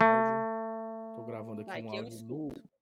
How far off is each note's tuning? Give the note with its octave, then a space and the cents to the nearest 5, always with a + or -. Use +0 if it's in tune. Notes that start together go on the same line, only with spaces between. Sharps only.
A3 +25